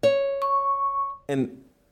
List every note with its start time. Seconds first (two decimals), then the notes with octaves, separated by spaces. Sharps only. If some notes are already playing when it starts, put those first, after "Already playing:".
0.03 C#5
0.42 C#6